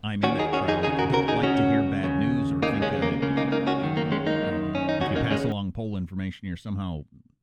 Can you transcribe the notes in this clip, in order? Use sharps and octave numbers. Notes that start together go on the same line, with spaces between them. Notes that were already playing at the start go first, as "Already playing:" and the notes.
D#2 D#3 C#4 F#4
D#4 G#4
C#4 F#4
D#4 G#4
D#2 C#3 D#4 G#4
F#4 A#4
F#4 A#4
D#4 G#4
C#2 C#3 C#4 F#4
D#2 C#3
D#2 C#3 A#3 D#4
G#3 C#4
A#3
C#2 C#3 A#3
A#3 D#4
A#3 D#4
C#4 F#4
F#2 D#3
A#3
G#3 C#4
A#3 D#4
F#2 D#3
C#4
D#4
D#2 C#3 C#4 F#4
A#3 D#4
G#3 C#4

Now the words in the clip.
I'm in that crowd. Don't like to hear bad news or think, uh, I don't know, if you pass along poll information, you're somehow